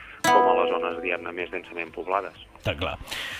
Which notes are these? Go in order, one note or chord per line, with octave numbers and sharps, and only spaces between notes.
B3 E4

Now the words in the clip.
com a les zones, diguem-ne, més densament poblades. Està clar.